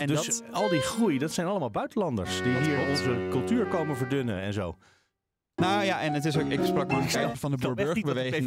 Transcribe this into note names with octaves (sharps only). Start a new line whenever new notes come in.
A#3
C5
A#3
F#2 F#4
G4
A2
F#5
C#2
F#3 D#4 F4
E2 G#5 C7 E7
A#3 D5 A#6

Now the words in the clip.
En dus dat... al die groei, dat zijn allemaal buitenlanders die hier klopt. onze cultuur komen verdunnen en zo. Nou ja, en het is ook, ik sprak Mona van de Boer-Burgerbeweging.